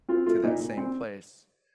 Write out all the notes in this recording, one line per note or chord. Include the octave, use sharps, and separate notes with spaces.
C4 F4
A3 F4
A#2 D#4
A#2
C4